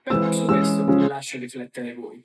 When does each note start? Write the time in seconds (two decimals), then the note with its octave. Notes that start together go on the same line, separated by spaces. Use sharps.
0.10 E3 G#3 C4 E6
0.48 E3 G#3 C#4 E6
0.87 C#3 F3 G#3 C#4